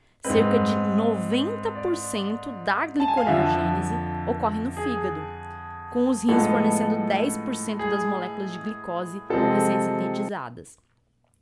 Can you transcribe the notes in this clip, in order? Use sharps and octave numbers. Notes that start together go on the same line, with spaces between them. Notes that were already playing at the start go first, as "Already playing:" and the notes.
G#2 G#3 C4 B4
D5
A5
G#5
F5
F2 D3 F3 E5
G#4
A2 F3 G#3 B3 A4
G#4
C3 F3 G#3 C4 A4